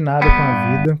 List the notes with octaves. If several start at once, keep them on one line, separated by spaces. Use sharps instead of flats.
G3 B3
G2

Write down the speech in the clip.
nada com a vida.